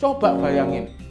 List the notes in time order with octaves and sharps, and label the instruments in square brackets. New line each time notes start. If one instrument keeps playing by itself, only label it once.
[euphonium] A#2 [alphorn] F#3 [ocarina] C#4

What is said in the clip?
Coba bayangin,